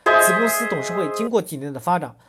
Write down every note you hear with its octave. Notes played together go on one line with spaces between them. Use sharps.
G#4 C5 D#5 E5